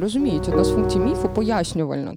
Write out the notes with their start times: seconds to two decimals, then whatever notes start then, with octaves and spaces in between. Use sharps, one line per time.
0.18 B1 G2 F#3 F#4
0.52 D#4 A#4